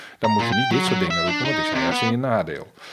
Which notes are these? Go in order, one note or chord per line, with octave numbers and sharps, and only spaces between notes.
A#5
A#2
G5
F#3
F#3
E5
D4
D#4
C3
B3